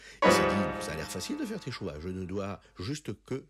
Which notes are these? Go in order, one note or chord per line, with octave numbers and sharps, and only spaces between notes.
G#2 F3 G3 D#4 B4 C#5